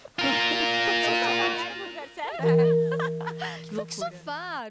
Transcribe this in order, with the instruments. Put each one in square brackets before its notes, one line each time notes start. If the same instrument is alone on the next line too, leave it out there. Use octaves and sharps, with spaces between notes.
[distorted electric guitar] F4 A#4
[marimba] E3 A#4